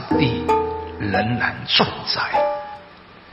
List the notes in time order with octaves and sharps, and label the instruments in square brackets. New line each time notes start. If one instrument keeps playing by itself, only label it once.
[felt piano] E2 A#4 [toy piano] D#4
[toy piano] A4 A5 D#6
F#5
[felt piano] D5 G#5 A5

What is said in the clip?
帝仍然存在。